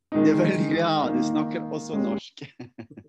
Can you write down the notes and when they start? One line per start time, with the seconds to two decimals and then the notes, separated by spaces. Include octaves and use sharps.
0.12 D#3 G#3 D#4
1.03 D#3 A#3 D#4
1.93 G#3 C#4 G4